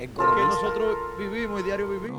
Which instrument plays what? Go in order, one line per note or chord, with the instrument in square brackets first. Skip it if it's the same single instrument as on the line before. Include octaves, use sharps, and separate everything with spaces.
[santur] F4 A4 A#4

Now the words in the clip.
Economista. Que nosotros vivimos y diario vivimos.